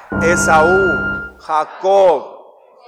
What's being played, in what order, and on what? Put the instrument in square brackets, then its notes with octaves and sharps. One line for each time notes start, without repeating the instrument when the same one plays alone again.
[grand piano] G1 C2 [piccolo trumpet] F6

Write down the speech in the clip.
Esaú, Jacob,